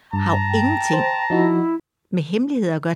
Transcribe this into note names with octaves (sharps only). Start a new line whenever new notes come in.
G2 A5 A#5
G5
C5
F3 D#4 E4 F#4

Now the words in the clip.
har jo ingenting med hemmeligheder at gøre.